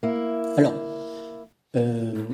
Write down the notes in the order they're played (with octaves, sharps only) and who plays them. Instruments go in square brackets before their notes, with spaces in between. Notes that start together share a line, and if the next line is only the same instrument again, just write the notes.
[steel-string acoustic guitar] A#3 E4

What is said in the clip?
Alors,